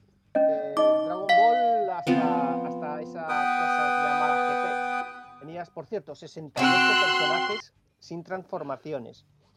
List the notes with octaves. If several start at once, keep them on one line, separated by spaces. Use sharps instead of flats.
C#4 D#5
D#4 D#5 D6
F5 B6
F3 B3 C4
B3 B4 G5 D#6
C4 F#4 C6 E6 F#6